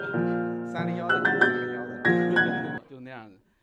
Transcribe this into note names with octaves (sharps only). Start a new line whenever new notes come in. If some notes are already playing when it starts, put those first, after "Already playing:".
Already playing: F6 G6
A#2 F3
A#2 F3
E6 F#6
G6 A6
B2 G6 A6
A#2 F3 G#6 A#6
F#6 G#6